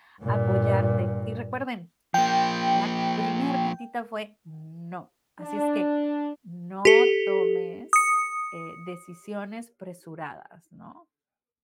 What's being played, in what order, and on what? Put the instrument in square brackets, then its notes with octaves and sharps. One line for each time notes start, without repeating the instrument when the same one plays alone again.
[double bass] G2 A#2
[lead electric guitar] F3 A#3 [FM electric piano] G5
[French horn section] D4
[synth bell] G4 A4
D#6 C#7